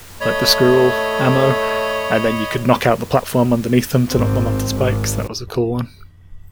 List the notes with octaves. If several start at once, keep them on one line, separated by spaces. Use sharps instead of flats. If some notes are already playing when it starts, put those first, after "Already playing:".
A3 C#5 D#5 B5
G#1 C4
G#1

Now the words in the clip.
like the squirrel ammo, and then you could knock out the platform underneath them to knock them onto spikes. That was a cool one.